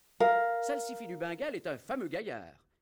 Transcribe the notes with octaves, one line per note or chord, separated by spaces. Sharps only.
A#4 F5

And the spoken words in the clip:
Salsifis du Bengale est un fameux gaillard.